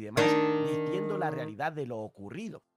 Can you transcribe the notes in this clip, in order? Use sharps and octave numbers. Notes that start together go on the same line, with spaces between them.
D#3 D4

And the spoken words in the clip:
demás, diciendo la realidad de lo ocurrido.